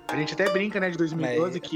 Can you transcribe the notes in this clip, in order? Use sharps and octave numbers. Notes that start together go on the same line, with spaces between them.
D#3 G#3
D5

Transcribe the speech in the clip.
A gente até brinca, né, de 2012 Mas que.